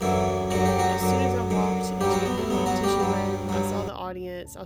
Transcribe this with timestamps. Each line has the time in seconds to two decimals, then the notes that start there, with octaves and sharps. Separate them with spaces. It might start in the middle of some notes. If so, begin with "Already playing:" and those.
0.01 F#2 D3 E3 F#3 E4
0.51 F#2 D3 F#3 F#4
0.66 G4
0.79 F#3 F#4
1.00 F#2 D3 F#3
1.50 F#2 D3 F#3
2.01 G2 F#3 G3 G4
2.12 F#3 F#4
2.26 B3
2.38 A3
2.50 G2 F#3 B3
2.66 F#3 F#4
2.84 G3 G4
3.00 G2 F#3
3.49 G2 F#3